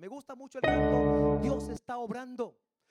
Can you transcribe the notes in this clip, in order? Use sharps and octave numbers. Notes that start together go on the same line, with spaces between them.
C#2 D3 D4 D#5 F#5